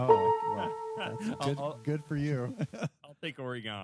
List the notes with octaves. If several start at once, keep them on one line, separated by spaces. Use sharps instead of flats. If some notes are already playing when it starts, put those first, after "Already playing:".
A4 A#5